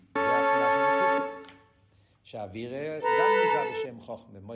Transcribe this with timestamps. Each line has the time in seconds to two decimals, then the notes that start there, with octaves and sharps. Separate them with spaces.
0.15 C#4 A4
3.03 A4 B4 A#5